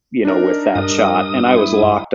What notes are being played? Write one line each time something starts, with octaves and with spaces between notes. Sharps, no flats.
D4 D#4 A#4
G2 D#6
E4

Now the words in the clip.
you know, with that shot, and I was locked